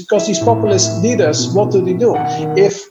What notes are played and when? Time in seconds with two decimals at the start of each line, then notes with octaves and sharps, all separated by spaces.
0.16 E3 E5
0.41 A2
0.65 A2 E5
0.91 E3
1.15 B2
1.39 B2
1.65 B2
1.89 B2
2.14 D#3 F#5
2.38 D#3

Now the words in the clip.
because these populist leaders, what do they do? If